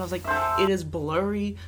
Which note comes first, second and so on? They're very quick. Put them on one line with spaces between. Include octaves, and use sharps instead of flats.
E5 C5 A4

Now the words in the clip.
I was like, it is blurry.